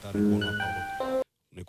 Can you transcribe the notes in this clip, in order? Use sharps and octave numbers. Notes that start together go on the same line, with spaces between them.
G#2
F#6
G5
C4